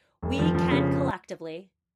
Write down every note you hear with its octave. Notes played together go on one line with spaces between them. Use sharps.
F1
F3
F3
C#3